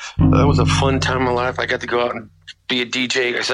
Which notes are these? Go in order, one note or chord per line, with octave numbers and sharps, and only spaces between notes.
F#1 D#3 C4